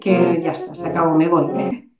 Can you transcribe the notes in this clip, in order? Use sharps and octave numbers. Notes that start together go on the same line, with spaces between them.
C3 F#3 A#3 F4
F#4
F#4
F2 C#3 F3 F4
F#4
F4
C#3 F#3 C4 F#4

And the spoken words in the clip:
Que ya está, se acabó, me voy.